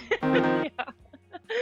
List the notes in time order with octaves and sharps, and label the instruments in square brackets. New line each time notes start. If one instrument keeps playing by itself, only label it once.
[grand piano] D#3 [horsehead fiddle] C4
[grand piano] F3
D#3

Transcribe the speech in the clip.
ja.